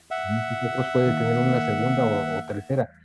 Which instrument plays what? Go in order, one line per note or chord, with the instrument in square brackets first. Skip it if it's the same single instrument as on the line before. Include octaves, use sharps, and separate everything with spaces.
[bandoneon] E5 F#5
[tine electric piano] D#3 A#3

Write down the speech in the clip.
muchos otros puede tener una segunda o, o tercera,